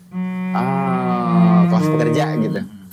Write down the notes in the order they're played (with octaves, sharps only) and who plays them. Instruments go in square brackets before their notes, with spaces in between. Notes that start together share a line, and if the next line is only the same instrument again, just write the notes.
[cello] F#3
F3
D#3